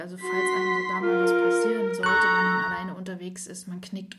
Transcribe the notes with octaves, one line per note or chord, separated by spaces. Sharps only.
F#4 C6 B6
F4 A#4
A4 A#5 C#6 F#6